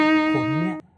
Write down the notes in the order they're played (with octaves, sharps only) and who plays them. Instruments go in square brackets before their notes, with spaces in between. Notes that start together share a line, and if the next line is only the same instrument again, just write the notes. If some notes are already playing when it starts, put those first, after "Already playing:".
Already playing: [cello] D#4